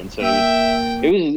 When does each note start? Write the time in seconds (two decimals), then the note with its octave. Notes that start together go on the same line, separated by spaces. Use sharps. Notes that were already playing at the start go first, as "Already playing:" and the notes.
0.22 A#3 E5 G5